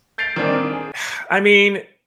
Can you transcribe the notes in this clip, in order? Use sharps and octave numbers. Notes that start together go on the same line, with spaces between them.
G6 A6 C7 D7 F7
D#3 E3 A#3 C4 D4
D#6
G#4